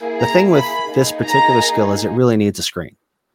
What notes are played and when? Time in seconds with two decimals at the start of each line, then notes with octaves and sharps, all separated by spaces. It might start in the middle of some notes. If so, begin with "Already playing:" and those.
Already playing: A#3 E4 G#4
0.20 A#5
0.56 B5
0.91 A#3 D#4 G#4
1.27 A#5